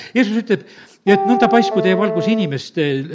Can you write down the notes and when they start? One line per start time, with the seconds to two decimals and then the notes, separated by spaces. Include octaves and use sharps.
1.07 G4
1.71 A3